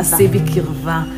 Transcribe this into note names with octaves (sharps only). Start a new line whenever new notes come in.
A2
C3
A#2
D#3